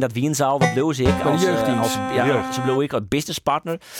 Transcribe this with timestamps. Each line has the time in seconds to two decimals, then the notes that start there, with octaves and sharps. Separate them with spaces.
0.61 E3 F#5 B6
1.06 F2 F#3 C4